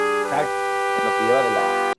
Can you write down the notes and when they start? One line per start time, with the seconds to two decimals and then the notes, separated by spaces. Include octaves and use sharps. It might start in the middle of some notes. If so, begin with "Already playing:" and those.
Already playing: G3 D4 G#4
0.24 G4 B4
1.55 G3 B3 F4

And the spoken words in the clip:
sacks en lo que lleva de la...